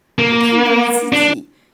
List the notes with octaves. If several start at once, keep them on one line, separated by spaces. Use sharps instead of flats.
A#3
D4